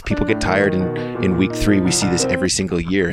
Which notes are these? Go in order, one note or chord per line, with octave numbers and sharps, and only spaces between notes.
D4
A2
D#3
D#3
B2
B2
A#2
A#2
D#4
F3
C2
C2
C4